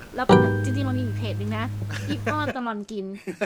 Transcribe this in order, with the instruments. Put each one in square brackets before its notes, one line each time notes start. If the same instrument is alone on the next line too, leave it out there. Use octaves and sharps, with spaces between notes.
[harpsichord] B1 F#3 G5 [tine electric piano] G#2 G6 [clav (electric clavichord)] G4 A#4 B4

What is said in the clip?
เราจริงๆเรามีอีกเพจหนึ่งนะอีป้อนตลอนกิน